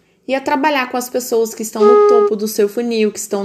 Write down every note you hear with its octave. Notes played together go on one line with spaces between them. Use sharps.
G#4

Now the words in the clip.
e a trabalhar com as pessoas que estão no topo do seu funil, que estão